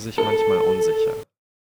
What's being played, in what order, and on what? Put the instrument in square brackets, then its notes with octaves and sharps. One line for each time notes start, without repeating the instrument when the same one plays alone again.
[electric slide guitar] A4